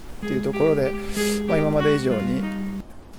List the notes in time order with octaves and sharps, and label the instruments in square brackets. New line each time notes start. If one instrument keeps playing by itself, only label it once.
[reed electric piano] G#3 [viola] G#4
[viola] G4
G4
[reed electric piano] G#3 [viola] G#4
[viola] G4
F#4
[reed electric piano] G3 [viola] F4
[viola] D#4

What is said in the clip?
ていうところで、まあ、今まで以上に